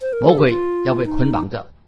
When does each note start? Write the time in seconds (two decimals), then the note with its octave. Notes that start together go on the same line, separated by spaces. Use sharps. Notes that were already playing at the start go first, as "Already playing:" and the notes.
0.01 C5
0.13 A#4
0.25 A4
0.38 G4
0.50 F4
1.06 D#4